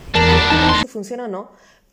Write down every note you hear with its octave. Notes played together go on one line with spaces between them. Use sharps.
E2 D4 A#4 A5
B3 D4
E2 D#4 A5
A3 C6